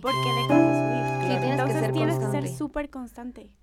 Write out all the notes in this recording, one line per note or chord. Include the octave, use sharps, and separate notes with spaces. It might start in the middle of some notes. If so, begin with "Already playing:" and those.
C3 C6
D4 E4 G#5